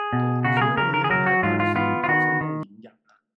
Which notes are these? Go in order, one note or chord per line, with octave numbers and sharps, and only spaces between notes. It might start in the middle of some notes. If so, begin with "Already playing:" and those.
Already playing: G#4
B2
C#3 F#4
A#4
G#4
C#3 A#4
A#4
G#4
F#3 A#4
F#4
G#2 F4
F4
B3 F4
F4
D#3 F#4
D#3